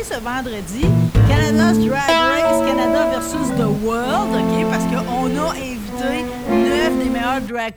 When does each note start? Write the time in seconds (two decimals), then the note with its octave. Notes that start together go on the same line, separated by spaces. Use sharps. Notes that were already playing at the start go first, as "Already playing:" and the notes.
0.83 A#2 E3
1.15 A1 G#2 D3 D#3 A#3
1.36 A2 D3 A3
2.08 E4
2.44 A#3 C#5
2.69 D5
3.31 E3 C4
3.47 D3 G3 B4
4.00 F3 A3 C4 A4
5.89 B3
6.44 A3 A#3 C#4 F4
6.79 C4